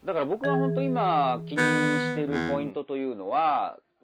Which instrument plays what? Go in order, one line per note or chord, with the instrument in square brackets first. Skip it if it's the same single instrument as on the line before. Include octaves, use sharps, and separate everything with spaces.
[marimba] E3 G#4
[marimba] D#3 G6 [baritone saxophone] B3
[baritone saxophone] E2